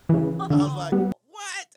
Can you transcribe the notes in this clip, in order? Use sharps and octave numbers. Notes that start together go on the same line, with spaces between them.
C#3 E3
D3
G3 B3